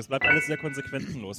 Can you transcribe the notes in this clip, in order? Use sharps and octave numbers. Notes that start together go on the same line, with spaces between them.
F#6 B6 C#7 E7